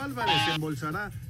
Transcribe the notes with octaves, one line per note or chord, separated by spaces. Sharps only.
A#5
D#3 G#5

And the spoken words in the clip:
Álvarez embolsará